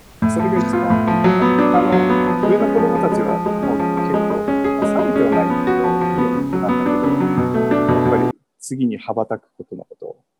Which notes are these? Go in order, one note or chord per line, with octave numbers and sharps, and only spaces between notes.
A2
F3
B3
F4
A2
F3
F#3
B3
D4
F4
F#3
B3
F3
G#3
C#4
F3
F3
G#3
F3
G#3
C#4
F3
F3
G#3
G#3
C#4
G#4
G#3
G#3
C#4
F3
B3
F#4
F3
F3
B3
C#3
F#3
B3
D4
C#3
F#3
B2
A3
D4
B2
B2